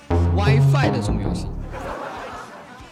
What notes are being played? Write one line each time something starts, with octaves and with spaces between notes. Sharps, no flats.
F2
C#3
G#2
A#1
D1